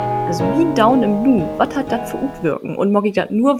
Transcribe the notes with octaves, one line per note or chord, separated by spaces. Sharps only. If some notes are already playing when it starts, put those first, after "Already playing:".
Already playing: B2 G#3 D#4 G#4
C#3 G#3 C#4 E4 A#4
D#3 G#3 D#4 G#4
D#2 D#3 G#3
E3 G#3 B3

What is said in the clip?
also mein down im Nu, was hat das für wirken und mag ich das nur,